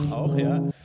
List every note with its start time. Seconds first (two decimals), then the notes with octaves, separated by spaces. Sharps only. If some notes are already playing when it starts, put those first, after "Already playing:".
Already playing: D3
0.25 C#3 E3